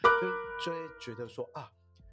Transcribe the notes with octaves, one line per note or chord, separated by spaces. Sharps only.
A#4 B5 D6 F#6